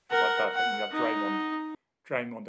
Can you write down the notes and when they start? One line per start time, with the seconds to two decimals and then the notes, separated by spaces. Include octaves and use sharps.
0.10 A#4 F#5
0.54 F#5
0.92 D#4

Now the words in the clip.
is like perfect. You have Draymond, Draymond